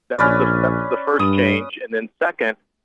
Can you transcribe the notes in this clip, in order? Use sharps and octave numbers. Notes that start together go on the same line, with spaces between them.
A#1 C#4 B4 D5
G2 D#6